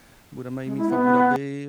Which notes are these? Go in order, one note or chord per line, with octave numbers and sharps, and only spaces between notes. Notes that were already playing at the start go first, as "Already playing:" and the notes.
G#3
E4
B3